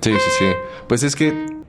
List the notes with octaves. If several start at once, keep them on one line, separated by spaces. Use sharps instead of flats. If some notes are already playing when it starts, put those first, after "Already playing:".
C5
D#4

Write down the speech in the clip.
Sí, sí, sí. Pues es que,